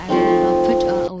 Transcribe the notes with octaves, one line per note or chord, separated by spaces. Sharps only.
F3 A3 C4 D#4